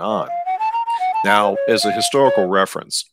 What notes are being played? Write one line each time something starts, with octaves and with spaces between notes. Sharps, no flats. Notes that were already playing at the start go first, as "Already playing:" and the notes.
D#5
F5
F#5
A5
A#5
A#5
F#5
A5
A#5
C5
C#5
F5
C#5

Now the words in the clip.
on? Now as a historical reference